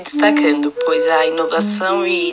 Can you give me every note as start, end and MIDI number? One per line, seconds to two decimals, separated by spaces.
0.13 0.67 62
0.76 1.49 71
1.57 1.78 56
1.88 2.28 65